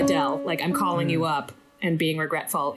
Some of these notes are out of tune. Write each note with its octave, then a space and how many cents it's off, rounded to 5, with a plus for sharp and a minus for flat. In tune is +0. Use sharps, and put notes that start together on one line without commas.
C#4 +15
C#4 +45